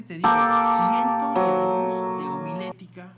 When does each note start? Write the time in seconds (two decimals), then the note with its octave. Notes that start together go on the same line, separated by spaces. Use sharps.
0.24 A#3 G4 A4
1.35 F#3